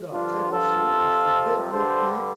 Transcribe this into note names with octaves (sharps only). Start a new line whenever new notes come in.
G2 D3 F3 D4 F4
F4 A4
F2 C3 F3
G2 D3 G3 A4 C5